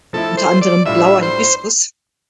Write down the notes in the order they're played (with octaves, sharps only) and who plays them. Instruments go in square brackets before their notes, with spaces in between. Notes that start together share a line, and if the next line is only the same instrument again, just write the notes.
[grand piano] F3 A3 E4 [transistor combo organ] A4
[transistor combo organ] C5
D5
[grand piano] A2 G3 D4 F4 [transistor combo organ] E5
[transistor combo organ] C5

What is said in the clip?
Unter anderem Blauer Hibiskus.